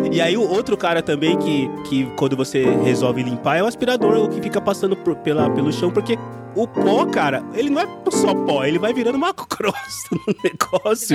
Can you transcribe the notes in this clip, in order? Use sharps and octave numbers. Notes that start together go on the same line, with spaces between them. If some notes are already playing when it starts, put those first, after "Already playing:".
Already playing: D#3 G3 C4
D#3 G3 D4 A4
D3 G3 A#3 D#4 G4
D#3 G3 A#3 F4
A#2 A3 C4 G4
D3 G3 A#3 F4
C3 G3 D4 A4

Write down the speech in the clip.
e aí o outro cara também que, que quando você resolve limpar é o aspirador, o que fica passando por- pela, pelo chão, porque o pó, cara, ele não é só pó, ele vai virando uma crosta no negócio.